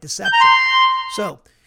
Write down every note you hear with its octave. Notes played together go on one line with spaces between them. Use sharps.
G6
A#5
C6